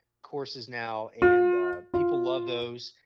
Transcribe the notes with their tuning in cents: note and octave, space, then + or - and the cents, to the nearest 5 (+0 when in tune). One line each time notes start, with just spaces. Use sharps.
F4 +35
F4 +0